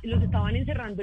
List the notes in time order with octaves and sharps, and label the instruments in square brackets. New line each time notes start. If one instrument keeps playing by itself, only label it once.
[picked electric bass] F1 A#1 F#2